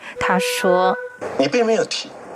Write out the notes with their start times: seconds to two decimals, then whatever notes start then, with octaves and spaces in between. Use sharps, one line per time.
0.16 B4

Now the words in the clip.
他说：“你并没有提，